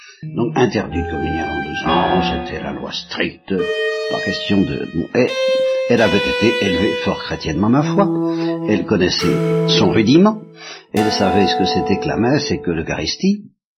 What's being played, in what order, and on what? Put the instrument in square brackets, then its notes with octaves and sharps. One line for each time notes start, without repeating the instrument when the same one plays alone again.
[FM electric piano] D#3
[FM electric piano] E2 G#4 [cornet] G5
[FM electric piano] D2 [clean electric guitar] F3 B3 C#5
[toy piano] A4 [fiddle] D#5
[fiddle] C5
B4
[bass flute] E3
[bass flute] E3 [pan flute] A4
[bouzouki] B3 A4 F5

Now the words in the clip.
Donc interdit de communier avant 12 ans, c'était la loi stricte, pas question de... Et elle avait été élevée fort chrétiennement, ma foi. Elle connaissait son rudiment, elle savait ce que c'était que la messe et que l'Eucharistie,